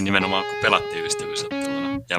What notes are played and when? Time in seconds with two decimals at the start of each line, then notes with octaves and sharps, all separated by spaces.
0.21 G#4
1.52 C#4